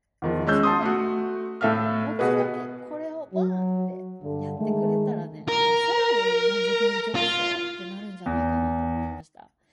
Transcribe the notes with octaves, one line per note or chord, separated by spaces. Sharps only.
E2 D#3 F3
G#3 C#4 E6 G6
A5 C6 D#6
A3 F#4
A2 A4 E5 F5 F6
B2 B3 F#4 G#4 B4
F#3
G2 D3
D#3 G#3 A3
A#4
F4
E2